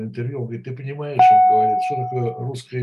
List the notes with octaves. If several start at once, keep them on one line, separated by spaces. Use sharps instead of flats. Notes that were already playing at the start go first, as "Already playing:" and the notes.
F#5